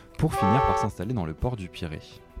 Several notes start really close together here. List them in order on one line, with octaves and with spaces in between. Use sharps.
G4 C#5 A4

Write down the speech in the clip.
pour finir par s'installer dans le port du Pirée.